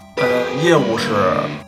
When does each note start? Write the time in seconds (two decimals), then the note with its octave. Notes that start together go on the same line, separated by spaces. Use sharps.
0.17 F2 G4 G#4 B4
0.77 D2 G3 A#3 B5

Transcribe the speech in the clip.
嗯，业务是